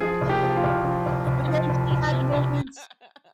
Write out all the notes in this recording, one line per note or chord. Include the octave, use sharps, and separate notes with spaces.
F3 G#4
C2
G4
F3
F4
C2
F3
C2
C2
F3
C2
C2
C3
C2